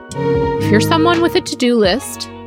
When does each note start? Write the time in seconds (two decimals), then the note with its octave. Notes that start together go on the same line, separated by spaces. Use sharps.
0.14 F2 C#3 A#4
0.57 G#2 D#3 A#4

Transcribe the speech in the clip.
If you're someone with a to do list,